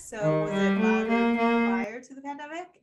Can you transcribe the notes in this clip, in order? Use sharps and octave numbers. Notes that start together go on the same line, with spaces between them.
D#3
G3
A3
A#3
A#3